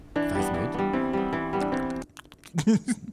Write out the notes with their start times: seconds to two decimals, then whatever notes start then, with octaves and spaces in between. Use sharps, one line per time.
0.16 E3 D4
0.35 G3 B3
0.54 E3
0.74 G3 B3
0.93 E3 C4
1.13 G3 B3
1.33 E3
1.53 G3 B3
1.61 D4
1.72 E3 C4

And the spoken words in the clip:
Weiß nicht. Ich